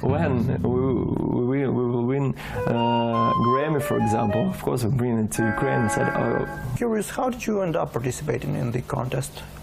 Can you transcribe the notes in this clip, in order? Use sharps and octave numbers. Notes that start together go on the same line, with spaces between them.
D2 G2 F3 B3
B4
A#5
C6
C6
A#4
D5
G#5
D#5
C#4 E4 G#5 G6